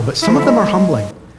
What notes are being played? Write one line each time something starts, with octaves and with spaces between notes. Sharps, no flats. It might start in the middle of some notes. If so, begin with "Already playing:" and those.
E4
F3
D3
E4
G#3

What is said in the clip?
But some of them are humbling.